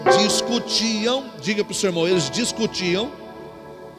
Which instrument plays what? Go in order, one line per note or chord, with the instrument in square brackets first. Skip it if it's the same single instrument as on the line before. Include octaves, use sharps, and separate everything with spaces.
[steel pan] F#4 G4 C5 G5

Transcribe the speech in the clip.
discutiam, diga para o seu irmão, eles discutiam,